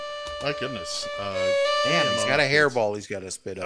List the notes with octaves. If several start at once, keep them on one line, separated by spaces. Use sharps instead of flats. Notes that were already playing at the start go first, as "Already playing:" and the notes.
Already playing: D5
D5
C#5
D5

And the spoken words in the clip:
My goodness. Uh, Damn, he's moment, got a hairball he's got to spit up.